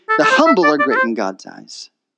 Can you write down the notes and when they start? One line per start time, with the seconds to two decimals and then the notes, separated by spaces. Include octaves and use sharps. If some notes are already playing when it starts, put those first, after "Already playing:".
0.09 A4
0.22 A4
0.31 C5
0.46 E5
0.63 D5
0.79 D5
0.91 A4
0.96 C5